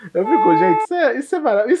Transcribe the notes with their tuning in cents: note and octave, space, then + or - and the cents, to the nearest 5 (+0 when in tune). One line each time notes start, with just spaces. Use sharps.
A4 -20